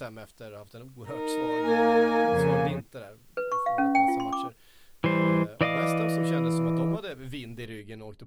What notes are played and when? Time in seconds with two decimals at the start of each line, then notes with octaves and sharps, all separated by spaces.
1.08 D#4 A#4
1.65 A#3 G#5
2.28 F2 C#3
3.37 B4
3.52 C#6
3.66 F5
3.78 C#4
3.95 G5
4.08 F4
4.20 C6
4.33 D6
5.04 E3 G3 C5
5.61 E3 D5 D#5 F5 D6